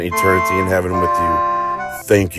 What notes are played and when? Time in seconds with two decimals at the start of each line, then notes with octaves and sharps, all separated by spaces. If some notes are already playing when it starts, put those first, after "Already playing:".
0.12 A3 C6
0.91 G3 F4
1.79 F#5